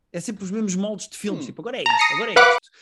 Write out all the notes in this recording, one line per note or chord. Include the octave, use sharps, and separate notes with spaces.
A5 A#5
D#6 A#6 C7 C#7
B4 F5 F#5 B5 D6 F#6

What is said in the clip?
É sempre os mesmos moldes de filmes. Hum. Tipo, agora é isto, agora é isto.